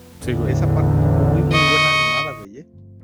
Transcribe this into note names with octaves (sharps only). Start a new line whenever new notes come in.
A1 E2 D3
D#5 C#6